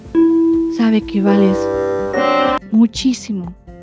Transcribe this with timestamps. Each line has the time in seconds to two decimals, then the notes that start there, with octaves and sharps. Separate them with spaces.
0.15 E4
1.26 G2
2.14 F#3 C4 D4 A#6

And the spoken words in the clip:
sabe que vales muchísimo,